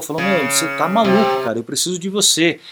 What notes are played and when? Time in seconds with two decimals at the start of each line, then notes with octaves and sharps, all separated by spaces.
0.18 C#3
1.05 C3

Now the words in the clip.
falou, meu, você tá maluco, cara, eu preciso de você.